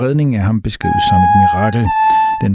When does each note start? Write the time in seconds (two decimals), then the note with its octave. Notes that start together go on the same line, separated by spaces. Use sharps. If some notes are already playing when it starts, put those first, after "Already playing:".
0.84 G#5
1.86 A5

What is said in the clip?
redningen af ham beskrives som et mirakel. Den